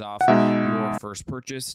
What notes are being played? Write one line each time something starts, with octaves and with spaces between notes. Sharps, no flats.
F#5
B2 G#3 D#4 E5